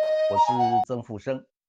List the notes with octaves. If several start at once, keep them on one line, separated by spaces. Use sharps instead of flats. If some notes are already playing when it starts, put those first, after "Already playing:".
Already playing: D#5
A#5
G#5
F#5